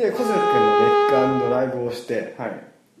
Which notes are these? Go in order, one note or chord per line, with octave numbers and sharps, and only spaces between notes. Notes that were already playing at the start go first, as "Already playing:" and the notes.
G#4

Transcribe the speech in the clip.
で小関君のレックライブをしてはい。